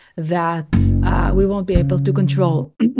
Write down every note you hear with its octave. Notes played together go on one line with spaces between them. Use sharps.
F#1
C#3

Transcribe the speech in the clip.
that uh, we won't be able to control